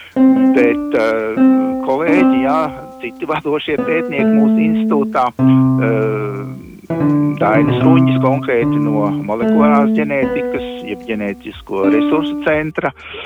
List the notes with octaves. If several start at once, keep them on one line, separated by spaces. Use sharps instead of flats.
C4
C4
D4
C4
D4
C4
B3
A3
C3
E3
D3
E3
D3
B2
C3
D3
A3
B3
D4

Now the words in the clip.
Bet uh, kolēģi, jā, citi vadošie pētnieki mūsu institūtā, uh, Dainis Ruņģis konkrēti no molekulārās ģenētikas, jeb ģenētisko resursu centra,